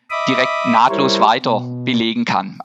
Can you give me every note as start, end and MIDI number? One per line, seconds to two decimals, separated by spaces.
0.10 0.77 75
0.10 0.77 76
0.10 0.77 83
0.10 0.77 86
0.10 0.77 87
0.89 1.22 55
0.89 1.22 64
0.89 1.22 70
0.89 1.22 72
0.89 1.22 73
1.42 1.98 47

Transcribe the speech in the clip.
direkt nahtlos weiter belegen kann.